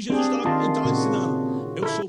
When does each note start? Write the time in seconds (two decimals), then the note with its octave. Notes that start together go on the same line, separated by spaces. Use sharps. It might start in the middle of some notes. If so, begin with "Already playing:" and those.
0.10 C4 D4 G4 G#4
0.45 D#3 C4 F4 D#5 A5
0.85 A#2 C#3 F#4
1.82 E4 A4